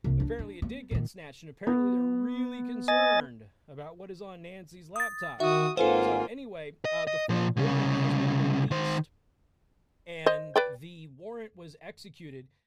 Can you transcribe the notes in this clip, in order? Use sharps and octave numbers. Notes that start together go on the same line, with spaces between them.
C2
D4
D4
B3
A#2 D#3
B3
D#5 G#5 A6
D#6 A6
D#3 F#4 E5 D#6
G#1 A#3 F4 A4 B4 C5 F#5 G#5
D#5
D#5
A#2 F3
C2 C#3
D#3 C5
C5 D#5
B4 D5 G5